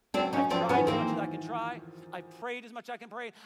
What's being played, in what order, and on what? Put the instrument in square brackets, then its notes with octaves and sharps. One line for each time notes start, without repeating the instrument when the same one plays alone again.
[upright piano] F#3 [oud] C4 D4
[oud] C#4 D#4
[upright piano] F3 [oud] C4 D4
[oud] B3 C#4
[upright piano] D#3
[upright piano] E3 [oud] A#3 C4